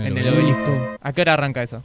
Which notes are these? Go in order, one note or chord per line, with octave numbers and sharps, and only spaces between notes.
A3 E4 C5 D#5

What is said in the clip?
el, en el obelisco. obelisco. ¿A qué hora arranca eso?